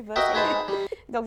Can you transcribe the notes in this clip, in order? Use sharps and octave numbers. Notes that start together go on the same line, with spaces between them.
F#4 A#4 D#5 E5 G5
D#4 G#4 B4 C5 A5
G3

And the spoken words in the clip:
va, ça y va. Donc,